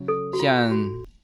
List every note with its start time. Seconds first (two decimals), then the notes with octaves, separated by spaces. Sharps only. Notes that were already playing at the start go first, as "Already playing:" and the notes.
Already playing: C#3 F#3
0.08 A4
0.33 F#4
0.39 F4
0.72 F#4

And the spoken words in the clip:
像